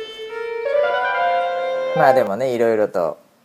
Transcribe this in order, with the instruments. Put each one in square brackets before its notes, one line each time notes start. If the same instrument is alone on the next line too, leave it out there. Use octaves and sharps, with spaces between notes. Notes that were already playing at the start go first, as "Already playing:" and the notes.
Already playing: [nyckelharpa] A4
A#4
[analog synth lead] C#5
[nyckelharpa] B4 [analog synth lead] D5
[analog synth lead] F5
F#5
G5
[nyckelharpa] C5 [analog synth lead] F5
[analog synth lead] G5